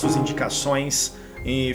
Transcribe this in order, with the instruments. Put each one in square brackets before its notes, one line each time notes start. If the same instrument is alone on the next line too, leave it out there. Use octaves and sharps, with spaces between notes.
[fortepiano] D3 D#3 G#4